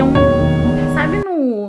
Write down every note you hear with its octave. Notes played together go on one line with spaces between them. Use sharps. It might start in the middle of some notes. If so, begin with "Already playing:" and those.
Already playing: D#2 D#3 F#3
E1 C#5
D#3
E2